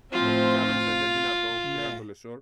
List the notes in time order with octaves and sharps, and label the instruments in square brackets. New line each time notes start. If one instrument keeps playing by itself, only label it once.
[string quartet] A2 F3 C4 [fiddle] F4